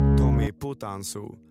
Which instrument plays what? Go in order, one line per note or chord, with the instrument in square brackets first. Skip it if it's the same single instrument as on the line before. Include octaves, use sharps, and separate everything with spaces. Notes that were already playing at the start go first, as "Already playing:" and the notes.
Already playing: [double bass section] C#2 C#3